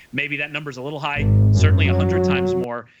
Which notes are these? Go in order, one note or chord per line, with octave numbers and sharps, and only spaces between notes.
G#1
F#2
F#3